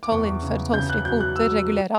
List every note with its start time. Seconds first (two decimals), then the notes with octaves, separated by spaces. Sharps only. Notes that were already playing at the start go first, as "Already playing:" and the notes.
0.03 D6
0.12 E2 C#6
0.43 C#3
0.73 C#3 G6
0.89 F#6
1.05 F#3 G6
1.20 F#6
1.36 F#3 E6